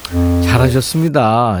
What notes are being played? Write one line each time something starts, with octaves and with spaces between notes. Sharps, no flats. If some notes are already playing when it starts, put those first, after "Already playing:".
F2
E2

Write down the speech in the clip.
잘하셨습니다.